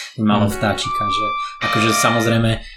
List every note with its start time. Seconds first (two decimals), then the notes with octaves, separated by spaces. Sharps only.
0.48 C#4 F#4
0.83 D6
1.62 D5 D#5 F5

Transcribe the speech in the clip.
malo hm. vtáčika, že akože samozrejme